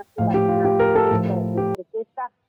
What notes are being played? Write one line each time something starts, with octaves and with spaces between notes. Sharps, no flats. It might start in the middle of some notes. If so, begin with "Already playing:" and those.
A2 F3 F5
G4
F4
G4
A#4
A4
A2 F3
G4